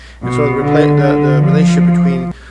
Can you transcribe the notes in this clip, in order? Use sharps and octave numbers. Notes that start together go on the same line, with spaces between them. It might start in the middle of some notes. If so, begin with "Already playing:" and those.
B2
D3
D3
F3